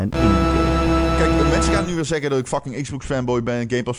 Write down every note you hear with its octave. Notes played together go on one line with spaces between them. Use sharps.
C2 E3 E6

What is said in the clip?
Een indie game. Kijk, eh, mensen gaan nu weer zeggen dat ik fucking Xbox fanboy ben, Game Pass